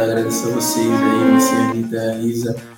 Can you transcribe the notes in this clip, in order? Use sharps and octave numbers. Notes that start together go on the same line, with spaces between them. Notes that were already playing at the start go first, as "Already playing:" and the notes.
C#4
D#4
C#4
C4